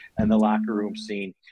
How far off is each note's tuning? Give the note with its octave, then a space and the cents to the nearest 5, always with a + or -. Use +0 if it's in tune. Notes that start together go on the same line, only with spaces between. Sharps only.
A3 -25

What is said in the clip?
and the locker room scene.